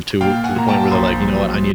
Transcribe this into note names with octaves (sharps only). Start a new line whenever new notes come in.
A#2 F5 G5
F#5 G#5
A#2 A#5
G5 A5
A#1 A#5 C6
F#3